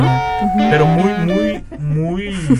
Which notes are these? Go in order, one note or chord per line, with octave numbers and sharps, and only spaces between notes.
A4 F#5 A#5
D4 G4
G#3
D#4 D5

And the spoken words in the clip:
Ajá. Pero muy, muy, muy,